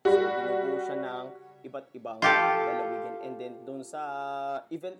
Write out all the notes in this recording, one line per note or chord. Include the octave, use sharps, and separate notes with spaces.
G3 F#4
F4 G4 A4